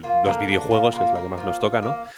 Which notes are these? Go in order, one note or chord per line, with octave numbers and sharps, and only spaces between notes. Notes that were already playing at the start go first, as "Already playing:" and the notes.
A#3 F4
D3 A#3 A#4
A#3 D4
A#2 F4
A#3
A#3
F3
F3
A#3